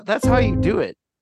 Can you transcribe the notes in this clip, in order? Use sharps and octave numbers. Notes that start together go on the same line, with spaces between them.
G1 E2 G#2 C4 C5